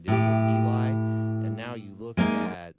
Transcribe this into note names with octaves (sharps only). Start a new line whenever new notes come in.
A2 G4
G#3 A#3 D4 D#4